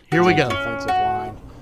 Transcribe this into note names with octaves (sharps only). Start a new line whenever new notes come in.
F#4
C#4
F#4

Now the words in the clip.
Here we go. Defensive line,